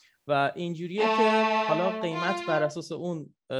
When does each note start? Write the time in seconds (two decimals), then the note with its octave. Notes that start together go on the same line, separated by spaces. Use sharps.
1.01 A3
2.14 F4